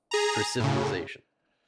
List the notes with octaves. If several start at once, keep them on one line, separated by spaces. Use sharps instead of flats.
G#4 A#5
A2 C#3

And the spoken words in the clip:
for civilization.